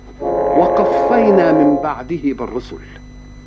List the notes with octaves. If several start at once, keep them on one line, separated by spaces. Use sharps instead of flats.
F2 A2 C#3 F3 C#4 F4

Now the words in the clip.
وقفينا من بعده بالرسل.